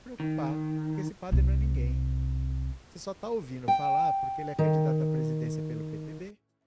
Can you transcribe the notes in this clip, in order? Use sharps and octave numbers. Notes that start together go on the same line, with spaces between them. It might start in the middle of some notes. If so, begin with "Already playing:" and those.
D#3
C2 C3
G5
D#3